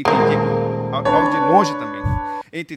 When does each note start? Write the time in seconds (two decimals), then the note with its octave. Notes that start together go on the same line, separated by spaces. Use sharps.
0.05 D#1 G#3 A#3
1.05 D4 B4 C#5 A5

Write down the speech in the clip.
entendia que aos de longe também, entre